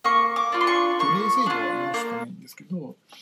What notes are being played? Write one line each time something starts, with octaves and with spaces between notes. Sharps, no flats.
A#3 C#6
D6
D4 F4
C6
C#6
A#3 C#6
D4 F4
A#3